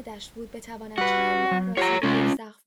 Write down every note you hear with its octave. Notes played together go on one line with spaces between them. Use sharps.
G3 F#4 B4
F#3
F4 G4 C#5 F#5 A#5
C3 G#3 C#4 F4